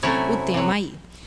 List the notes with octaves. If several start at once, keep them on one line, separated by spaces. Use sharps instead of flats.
C3 F#3 A3 C#4 E4
C3 F#3